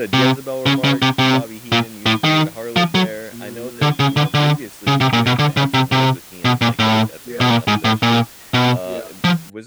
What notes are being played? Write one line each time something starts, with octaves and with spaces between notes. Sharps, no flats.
C3
C#3
C#3
C3
C3
A#2
A2
D#3
F3
F#3
D3
C#3
D3
D3
C#3
C3
A#2
B2
D3
C#3
C3
C3
B2
A#2
A2
B2
A#2
G#2
A2
A#2
B2
F3